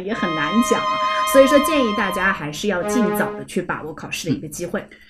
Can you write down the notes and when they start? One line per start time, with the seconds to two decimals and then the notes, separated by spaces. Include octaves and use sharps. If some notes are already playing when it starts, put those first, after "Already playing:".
0.15 D#5 C6
2.81 G#3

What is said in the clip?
也很难讲啊。所以说，建议大家还是要尽早的去把握考试的一个机会。